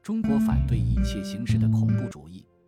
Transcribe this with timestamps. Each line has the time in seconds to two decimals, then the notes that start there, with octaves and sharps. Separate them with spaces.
0.24 A3
0.51 C2
0.72 A#1
0.97 G3
1.49 A2
1.89 G3